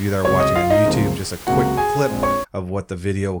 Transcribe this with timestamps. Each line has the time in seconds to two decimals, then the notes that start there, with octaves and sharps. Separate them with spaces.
0.25 C#2 C3 F#3 C#5 C#6
0.40 D#5 D#6
0.55 F4 F5
0.70 D#4 D#5
0.86 C#2 C3 F3 A#3
1.47 C#2 C3 F#3 A#3 F#4 F#5
1.77 G#4 G#5
2.08 A#1 A#2 G#3 C4
2.23 C#5 C#6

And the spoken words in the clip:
you that are watching on youtube just a quick clip of what the video will